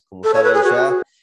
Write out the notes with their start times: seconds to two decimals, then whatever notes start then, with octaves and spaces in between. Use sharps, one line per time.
0.24 A4
0.34 C#5
0.44 B4
0.54 G#4
0.64 F#4